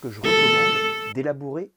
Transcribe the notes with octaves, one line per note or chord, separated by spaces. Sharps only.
A4